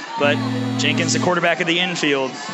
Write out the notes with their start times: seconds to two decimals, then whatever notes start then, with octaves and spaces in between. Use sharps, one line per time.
0.23 A#2 A3 C4